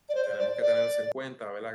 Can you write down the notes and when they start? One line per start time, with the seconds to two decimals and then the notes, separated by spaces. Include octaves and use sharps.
0.08 D5
0.14 C5
0.37 D5
0.62 D5